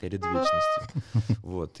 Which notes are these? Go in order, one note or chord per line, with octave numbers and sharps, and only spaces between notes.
G#4
C4
D#5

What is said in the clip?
перед вечностью. Вот.